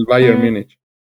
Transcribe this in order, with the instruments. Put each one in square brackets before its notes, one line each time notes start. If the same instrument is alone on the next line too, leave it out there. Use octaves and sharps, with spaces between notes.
[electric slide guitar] B3